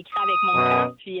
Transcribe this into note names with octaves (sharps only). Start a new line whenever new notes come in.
D#6
F#2 B2